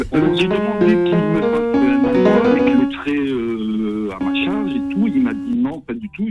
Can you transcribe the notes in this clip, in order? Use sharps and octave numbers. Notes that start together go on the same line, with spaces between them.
D#3
F3
F#3
G#3
F3
G#3
A#3
C#4
B3
F#3
G#3
A#3
B3
C#4
B3
C#4
C#4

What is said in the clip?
Alors j'ai demandé qu'il me fasse un envoi avec le trait euh, à ma charge et tout. Il m'a dit non, pas du tout.